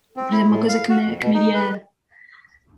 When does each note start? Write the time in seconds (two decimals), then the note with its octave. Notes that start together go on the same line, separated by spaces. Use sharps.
0.17 C4
0.32 E4
0.50 A2
0.68 F5
0.90 F#4
1.05 F2
1.21 B2
1.34 D#4
1.54 B4